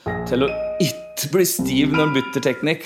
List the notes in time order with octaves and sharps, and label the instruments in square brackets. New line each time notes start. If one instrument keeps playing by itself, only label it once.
[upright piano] A#1 G#4 A#6
[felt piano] D#5 [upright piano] D#7
[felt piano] C2
[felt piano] B5 F6 [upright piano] D7 D#7 F7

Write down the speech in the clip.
til å ikke bli stiv når han bytter teknikk.